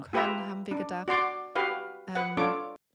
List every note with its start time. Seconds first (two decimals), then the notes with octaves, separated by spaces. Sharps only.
0.13 F4 G4 B4 E5 A#5
0.71 D4
1.08 F#4 D5 C6 D6
1.55 F#4 G4 B4 F5
2.15 B4 F#5
2.37 D4 F4 A4 C#5 D6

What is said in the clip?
können, haben wir gedacht, ähm,